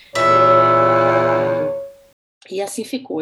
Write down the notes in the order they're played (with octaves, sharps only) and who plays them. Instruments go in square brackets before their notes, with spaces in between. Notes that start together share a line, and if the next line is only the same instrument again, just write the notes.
[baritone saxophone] E2 [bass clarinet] A#2 [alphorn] C#5 [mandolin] E5